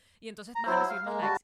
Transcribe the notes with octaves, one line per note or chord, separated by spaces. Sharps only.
A#5
F#3 E4 C5
F5
G#3 A#3
G3 F#4 A5